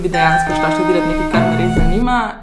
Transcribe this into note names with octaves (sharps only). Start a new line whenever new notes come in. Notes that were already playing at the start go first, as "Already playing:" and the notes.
G5 A6
D#4
B2 A3 F#5